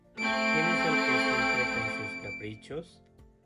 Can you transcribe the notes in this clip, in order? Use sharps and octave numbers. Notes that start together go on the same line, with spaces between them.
A3 C4 D7